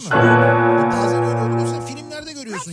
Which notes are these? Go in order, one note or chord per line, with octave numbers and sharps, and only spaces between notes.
A#2 B3 C#5 A5 F#6